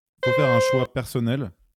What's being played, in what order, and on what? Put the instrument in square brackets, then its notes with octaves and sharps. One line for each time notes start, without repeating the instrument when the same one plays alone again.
[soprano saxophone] C5